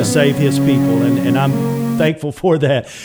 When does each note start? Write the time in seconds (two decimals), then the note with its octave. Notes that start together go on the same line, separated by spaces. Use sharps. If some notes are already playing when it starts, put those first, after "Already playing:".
Already playing: C#3 F3 B3
0.32 C#3 F#3 C#4
1.11 C#3 F#3
1.51 A#3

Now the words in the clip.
to save His people, and and I'm thankful for that.